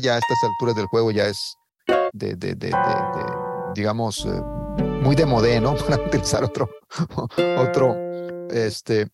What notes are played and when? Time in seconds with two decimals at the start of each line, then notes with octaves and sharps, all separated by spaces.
0.22 A#5
1.89 F#4 C5 C#5 D#5 F5
2.72 F3 F#3 B4 G5
4.19 G1 D4
4.78 D3 F#3 B3 A4 D5
7.38 F3 F5